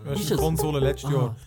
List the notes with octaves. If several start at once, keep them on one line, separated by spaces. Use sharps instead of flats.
D2
G#4
D#3
C2 G4
C2
G#4
C2
C2 G4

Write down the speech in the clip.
Es Ist die es? Konsole letztes Aha, Jahr.